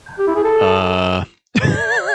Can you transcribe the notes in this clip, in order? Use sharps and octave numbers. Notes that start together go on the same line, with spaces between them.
G4
E4
G#4
A4